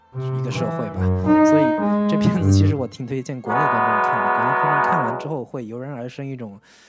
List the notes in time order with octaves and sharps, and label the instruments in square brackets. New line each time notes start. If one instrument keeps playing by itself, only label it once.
[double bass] C3
E3
F#2
D#4
G#3
G2
[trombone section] E2 F#3 G#3 B3